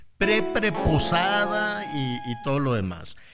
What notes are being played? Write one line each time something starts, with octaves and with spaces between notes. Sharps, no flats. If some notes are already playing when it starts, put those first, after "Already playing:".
D2 E4 F#4
C#3 F3 G3 A3 G#5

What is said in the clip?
pre-preposada y, y todo lo demás.